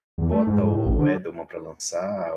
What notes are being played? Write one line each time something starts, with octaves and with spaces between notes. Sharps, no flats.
E2
A3
G#2
G#2
A2
A1
D3